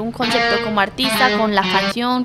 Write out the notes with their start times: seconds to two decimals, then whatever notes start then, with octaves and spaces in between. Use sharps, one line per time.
0.23 A3
0.30 A#3
1.05 A3
1.16 G#3
1.64 F#3
1.74 G3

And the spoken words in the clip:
un concepto como artista, con la canción,